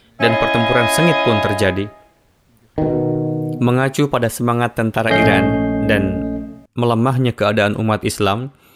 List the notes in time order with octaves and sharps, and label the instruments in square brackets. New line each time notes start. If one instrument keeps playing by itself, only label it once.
[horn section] C#4 E4 F4 D#5 G#5
[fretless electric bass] B2 D#3
[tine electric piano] A#1 A3 C#4 D#5 G6 C7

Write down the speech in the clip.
dan pertempuran sengit pun terjadi. Mengacu pada semangat tentara Iran dan melemahnya keadaan umat Islam,